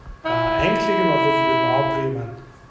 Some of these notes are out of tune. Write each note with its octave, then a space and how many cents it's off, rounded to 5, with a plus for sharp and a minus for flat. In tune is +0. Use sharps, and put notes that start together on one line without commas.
E4 -10